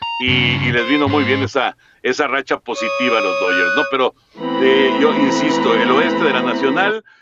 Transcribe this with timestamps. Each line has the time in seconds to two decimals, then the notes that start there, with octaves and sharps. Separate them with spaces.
0.02 A#5
0.28 G2 C#3
0.77 C5 D5
1.07 G#2 C5
2.73 C#5 D#6
3.47 F#6
4.38 E3 A3 B3 C4 A#5 B5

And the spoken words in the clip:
y, les vino muy bien esa, esa racha positiva a los Dodgers, ¿no? Pero eh, yo insisto, el oeste de la Nacional